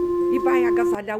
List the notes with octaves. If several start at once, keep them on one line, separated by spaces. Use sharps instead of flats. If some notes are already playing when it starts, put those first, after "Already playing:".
Already playing: F4
F4